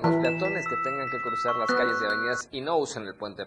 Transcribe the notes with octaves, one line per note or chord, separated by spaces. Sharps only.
E3 B6
E7
B6
E6
E7
B6
E6
C#6
B3 F#6
F#6
F#6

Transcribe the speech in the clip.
Los peatones que tengan que cruzar las calles y avenidas y no usen el puente